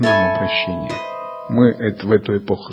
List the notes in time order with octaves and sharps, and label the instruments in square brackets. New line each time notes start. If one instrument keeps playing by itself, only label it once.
[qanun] A4 C#5 G#5 [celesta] E5 B5
[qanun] B4 C5 D#5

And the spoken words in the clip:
нам обращение. Мы в эту эпоху